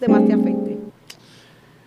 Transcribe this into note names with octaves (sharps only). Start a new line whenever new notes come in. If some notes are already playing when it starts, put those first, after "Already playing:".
G3 A3 C4 D4 G4 G#4